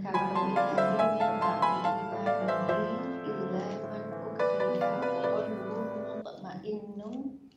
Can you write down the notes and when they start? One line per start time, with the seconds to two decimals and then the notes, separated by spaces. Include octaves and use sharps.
0.14 F3 G#5 B5
0.35 A5 C6
0.42 F2
0.56 D5 F5
0.71 D3
0.77 C5 E5
0.99 A2 E5 G#5
1.20 F5 A5
1.28 A2
1.41 A5 C6
1.55 E3
1.62 G#5 B5
1.84 A2 F5 A5
2.12 A2
2.26 D5 F5
2.41 E3
2.48 C5 E5
2.69 F3 C5 E5
2.98 F2
3.26 D3
3.54 A2
3.83 A2
4.11 E3
4.39 E3 B4 D5
4.60 B4 D5
4.68 E2
4.81 D5 F5
4.96 C3
5.02 B4 D5
5.24 A2 B4 D5